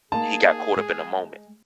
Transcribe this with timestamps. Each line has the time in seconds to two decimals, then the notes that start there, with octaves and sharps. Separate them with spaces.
0.12 A#3 D#4 G#4 A5
0.76 G#3